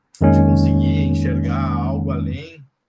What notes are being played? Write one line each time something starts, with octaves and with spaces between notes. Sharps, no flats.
F2 D#3 G#3 A#3 C#4 D#4